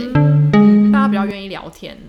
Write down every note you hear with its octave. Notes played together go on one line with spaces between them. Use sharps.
D3
G#3